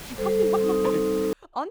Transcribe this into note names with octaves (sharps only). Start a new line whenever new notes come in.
G3 A4 C5
C4 D#4